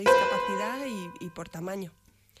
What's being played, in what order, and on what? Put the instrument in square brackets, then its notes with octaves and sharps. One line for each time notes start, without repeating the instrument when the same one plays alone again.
[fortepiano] B4 C5